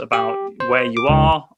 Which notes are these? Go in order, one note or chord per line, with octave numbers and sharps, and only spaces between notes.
G4
C5
D6
C#2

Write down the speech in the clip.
about where you are,